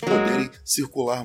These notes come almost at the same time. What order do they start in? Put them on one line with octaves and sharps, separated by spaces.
A#3 F#3 G#3